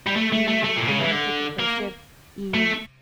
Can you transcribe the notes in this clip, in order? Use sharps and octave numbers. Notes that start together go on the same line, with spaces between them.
G3
A3
A3
A3
A3
A#2
C#3
E3
D3
A#3
A3